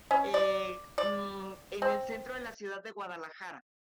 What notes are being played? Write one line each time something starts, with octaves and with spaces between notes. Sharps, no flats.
C#4
D5
D5
C4